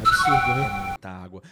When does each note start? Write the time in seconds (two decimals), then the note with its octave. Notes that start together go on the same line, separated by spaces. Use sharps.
0.05 E6
0.12 F#6
0.18 C#6
0.24 F#5
0.31 G5